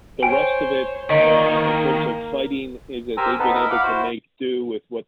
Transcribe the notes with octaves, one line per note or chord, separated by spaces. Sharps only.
C5 C#5 G5 G#5 D7
D3 D#3 A#3 D#5
G4 A#4 C5 G#5 A#5 E6
B3 C4 D#4 A4 B4
E4 A#4 D#5 E5 B5
F5 F#5 B5 D6
E4 F#4 C5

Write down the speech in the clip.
the rest of it, uh, in terms of fighting, is that they've been able to make do with what